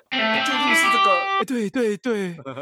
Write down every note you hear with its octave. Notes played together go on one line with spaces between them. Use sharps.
C4
A3
C4
D4
E4
G4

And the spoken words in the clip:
究竟是这个？哎、欸，对对对，